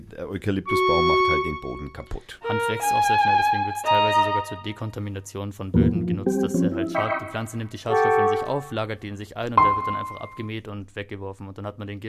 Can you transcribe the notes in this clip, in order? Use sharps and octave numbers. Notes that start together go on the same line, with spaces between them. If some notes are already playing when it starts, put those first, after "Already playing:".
F#4 C#6
A#4
G#5
D#5 A#5
E2 A#2 E3 F#3 A#3 B3
F3
G3 C4 G4
F3 C4 C#4
E4
D#5 E5 G5 B5 C#6
G4 A4 F#5 C#6
C6